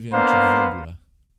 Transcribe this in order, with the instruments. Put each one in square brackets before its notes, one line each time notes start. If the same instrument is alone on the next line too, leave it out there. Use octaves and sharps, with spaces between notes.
[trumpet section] A#3 B3 D4 C5 F5 A#5